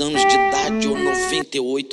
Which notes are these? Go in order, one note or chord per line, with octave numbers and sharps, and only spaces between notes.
G4
A3
F#4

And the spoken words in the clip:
anos de idade, ou 98